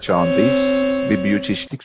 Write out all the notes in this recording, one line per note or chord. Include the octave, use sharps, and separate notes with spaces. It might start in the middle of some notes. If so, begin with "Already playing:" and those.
C4 C#5